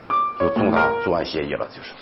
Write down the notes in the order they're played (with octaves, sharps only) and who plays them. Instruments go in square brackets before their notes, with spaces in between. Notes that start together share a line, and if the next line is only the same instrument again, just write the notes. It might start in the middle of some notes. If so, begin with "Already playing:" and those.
[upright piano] D6
C#5
A2
A#4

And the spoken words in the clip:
有重大作案嫌疑了，就是。